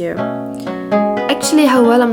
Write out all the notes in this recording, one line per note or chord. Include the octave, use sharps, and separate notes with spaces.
B2 A3 C#4
F#3 F#4
G#3 G#4
B3 B4
C#4
C#4
D4